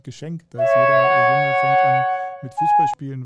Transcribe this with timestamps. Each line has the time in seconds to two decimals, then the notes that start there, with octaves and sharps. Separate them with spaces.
0.58 C#5 E5
1.03 F#5
2.57 G#5